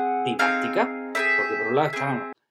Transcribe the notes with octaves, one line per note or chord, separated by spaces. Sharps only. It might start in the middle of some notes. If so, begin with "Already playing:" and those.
Already playing: C4 G#4 F#5
C4 D#4 G#4 F5
C4 D#4 G#4 E5
C4 D#4 G#4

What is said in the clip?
dinástica, porque por un lado estaban